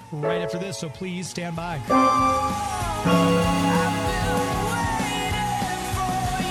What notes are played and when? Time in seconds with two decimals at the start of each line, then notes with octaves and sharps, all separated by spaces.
0.23 A4 C#5 E5
1.90 C4 D5 G5 C6 D6
3.05 F3 C#4 B4 E5 C#6 F7